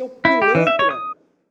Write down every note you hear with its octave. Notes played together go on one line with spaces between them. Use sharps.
E4
G4
E3
E5
C#5
D#6